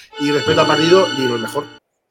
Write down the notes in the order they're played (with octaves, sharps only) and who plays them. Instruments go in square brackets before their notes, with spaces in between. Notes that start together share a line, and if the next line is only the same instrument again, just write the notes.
[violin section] A4 F#6
[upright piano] A#2 D4 D#4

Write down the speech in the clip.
Y respecto al partido, Lino el mejor.